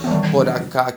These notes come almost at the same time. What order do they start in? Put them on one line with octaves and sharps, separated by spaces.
B3 E3 G3 D#3